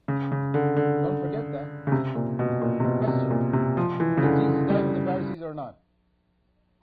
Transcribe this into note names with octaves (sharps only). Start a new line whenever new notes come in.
C#3
C#3
D3
D3
C#3
C3
A#2
B2
A#2
C3
B2
C3
A#2
C3
F3
E3
C#3
D3
G3